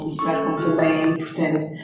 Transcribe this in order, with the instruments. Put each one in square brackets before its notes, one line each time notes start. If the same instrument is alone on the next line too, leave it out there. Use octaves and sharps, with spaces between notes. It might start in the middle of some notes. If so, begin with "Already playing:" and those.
[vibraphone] C#4 E4 A4 [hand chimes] C#6
[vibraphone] F4 F#4 G#4
[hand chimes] D#5 A6 [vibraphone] D6